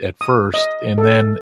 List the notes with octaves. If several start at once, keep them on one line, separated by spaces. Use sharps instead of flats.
D#6
D#5
A4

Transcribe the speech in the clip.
at first, and then